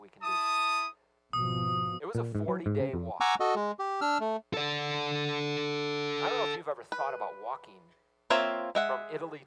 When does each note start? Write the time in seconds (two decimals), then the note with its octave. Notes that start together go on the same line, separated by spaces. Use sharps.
0.23 E4 A5 D#6
1.33 G#1 B2 F3 D#6
2.15 A#2
2.35 G#2
2.48 F#3
2.66 G#2
2.80 C#3
2.94 F2
3.21 F#5 G#5 A#5 C#6 D6 E6
3.40 F#4 A4 D#5
3.56 G#3
3.79 G4
4.01 D4 E6 F6
4.20 A3
4.54 A4 D5
6.92 B4
8.30 A#3 C4 F4 C#5 E5
8.75 G#3 E5 F#5